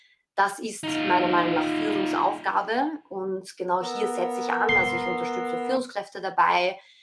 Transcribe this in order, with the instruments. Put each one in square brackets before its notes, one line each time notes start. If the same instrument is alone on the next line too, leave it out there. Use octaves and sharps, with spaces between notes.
[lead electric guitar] D#4 F4
[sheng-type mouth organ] B3 A#4 E6
[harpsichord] C6